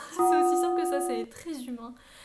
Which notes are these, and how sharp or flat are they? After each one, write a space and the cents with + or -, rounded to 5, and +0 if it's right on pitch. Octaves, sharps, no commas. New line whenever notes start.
F4 +0 F#5 +0 D#6 +0